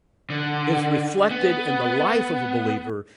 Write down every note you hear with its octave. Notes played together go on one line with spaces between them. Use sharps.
D3
B3